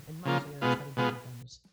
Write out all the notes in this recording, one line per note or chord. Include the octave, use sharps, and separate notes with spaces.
C#3 F3 A#3 F4
B2 G#3 B3 F4
B2 G#3 B3 F4